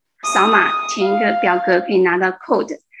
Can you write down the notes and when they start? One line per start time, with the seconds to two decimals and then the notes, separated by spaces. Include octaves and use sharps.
0.24 D#6
1.01 F5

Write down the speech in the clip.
扫码填一个表格可以拿到 code，